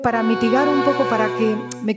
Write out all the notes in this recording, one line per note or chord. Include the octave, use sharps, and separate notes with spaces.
B2 F#4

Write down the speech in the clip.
para mitigar un poco, para que me